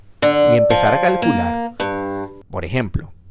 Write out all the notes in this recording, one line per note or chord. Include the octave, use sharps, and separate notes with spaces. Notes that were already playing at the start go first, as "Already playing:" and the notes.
D3
F3
A#3
G2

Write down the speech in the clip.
y empezar a calcular. Por ejemplo,